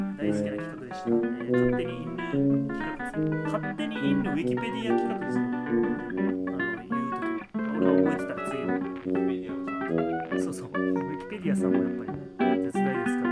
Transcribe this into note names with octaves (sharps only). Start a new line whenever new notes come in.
G#2
A#2
B2
C#3
D#3
C#3
B2
A#2
B2
A#2
F#2
F#2
F#2
F#2
E2
F#2
F#2
F#2
F#2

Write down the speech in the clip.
大好きな企画でした、えー勝手に犬企画です。ね勝手に犬ウィキペディア企画ですよあの言うとき俺が覚えてたら次をウィキペディアをちゃんそうそう、ウィキペディアさんもやっぱりね、絶大ですから。